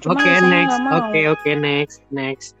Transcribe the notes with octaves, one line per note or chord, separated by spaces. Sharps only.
G#4 G#5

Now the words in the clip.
Cuma okay, Lisa nggak mau. Oke okay, oke okay, next next.